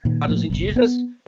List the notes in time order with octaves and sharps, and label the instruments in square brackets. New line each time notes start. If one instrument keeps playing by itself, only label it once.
[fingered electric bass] A#2 D#3
A2 F3 A#3
F#1 B1
B3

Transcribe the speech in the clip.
para os indígenas,